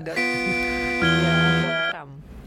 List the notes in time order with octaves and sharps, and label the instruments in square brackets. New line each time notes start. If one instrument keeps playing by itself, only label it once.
[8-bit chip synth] B3 F4 [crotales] B6 D7
[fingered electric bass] E2 E3 [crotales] F6 G#6 G7